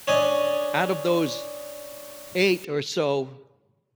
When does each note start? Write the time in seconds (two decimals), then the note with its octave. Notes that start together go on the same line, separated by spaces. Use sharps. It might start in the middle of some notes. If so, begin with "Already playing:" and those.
0.08 C#4 D4 D#5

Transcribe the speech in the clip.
out of those eight or so,